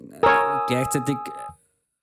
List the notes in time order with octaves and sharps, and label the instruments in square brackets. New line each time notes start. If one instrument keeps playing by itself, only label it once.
[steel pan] A#4 C#5 [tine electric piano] G#5 D#6 E6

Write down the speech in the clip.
gleichzeitig